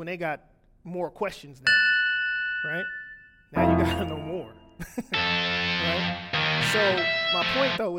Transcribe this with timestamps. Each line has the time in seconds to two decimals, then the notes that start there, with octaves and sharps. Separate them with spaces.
1.67 F#6 A6 E7 F#7
3.56 F1 F2 E4 F4
3.91 F7
5.14 F2 A4
6.34 D#2 D#3
6.62 A#2 G3
6.98 E5
7.42 F3 A3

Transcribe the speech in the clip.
and they got more questions now right? Now you got to know more right? So my point though